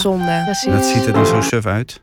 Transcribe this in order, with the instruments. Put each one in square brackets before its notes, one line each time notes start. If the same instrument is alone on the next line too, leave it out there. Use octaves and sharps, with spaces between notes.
[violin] G5
[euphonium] C4 [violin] G4
[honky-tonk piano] C#3 E3 A3 [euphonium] F3 [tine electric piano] A4 C6